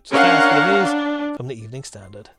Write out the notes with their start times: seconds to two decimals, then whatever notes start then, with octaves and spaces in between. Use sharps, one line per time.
0.11 C#4 D4 A#4 F5 F#5 A#5
0.80 D4